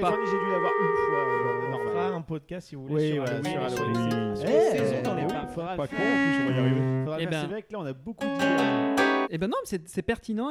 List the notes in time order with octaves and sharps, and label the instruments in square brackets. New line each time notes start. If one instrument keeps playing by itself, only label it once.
[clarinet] G4 [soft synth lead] G#4 [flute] A#4
[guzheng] B4
F#3
C5
F4
G#4
A3
A#2
B3
D#4
[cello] C#4
C3
[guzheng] C#4 C#5
G3 G#3 C#4
G#3 A3 B3 F#4
D#4 F#4 G4 B4 C#5 D5